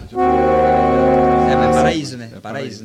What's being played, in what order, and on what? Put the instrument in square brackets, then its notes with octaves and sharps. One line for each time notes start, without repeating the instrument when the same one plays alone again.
[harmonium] D#2 C4 F#4